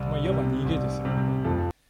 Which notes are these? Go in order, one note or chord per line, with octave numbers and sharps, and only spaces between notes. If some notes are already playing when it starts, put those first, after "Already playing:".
Already playing: C2
C3 G3
C2
C3 G3
F2 A4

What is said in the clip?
まあいわば逃げですよ、これね。